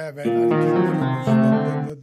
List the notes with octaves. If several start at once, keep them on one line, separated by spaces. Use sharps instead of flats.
A#2
A#2 D#3
F#3 C4
D#3
C3 C4
C3 A3
D3 C4